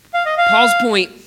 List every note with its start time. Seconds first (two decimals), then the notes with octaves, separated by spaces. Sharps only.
0.14 F5
0.26 D#5
0.38 F5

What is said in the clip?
Paul's point